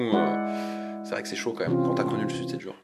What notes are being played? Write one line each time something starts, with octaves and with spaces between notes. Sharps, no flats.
G#3 E4 D5 F#5
C3 E3 C4 C#4 F4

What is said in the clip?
euh, c'est vrai que c'est chaud quand même. Quand t'as Ouais. connu le sud, c'est dur.